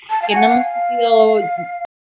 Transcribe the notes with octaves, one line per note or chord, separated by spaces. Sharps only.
A5
F5
G#5
F5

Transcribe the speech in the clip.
que no hemos podido,